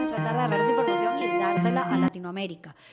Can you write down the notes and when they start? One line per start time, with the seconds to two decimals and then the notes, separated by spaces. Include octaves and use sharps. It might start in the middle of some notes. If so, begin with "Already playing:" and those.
Already playing: D#4
0.17 D#3
0.52 A#4
0.88 F4
1.21 F4
1.57 F3
1.91 C4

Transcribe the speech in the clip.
es tratar de agarrar esa información y dársela a Latinoamérica.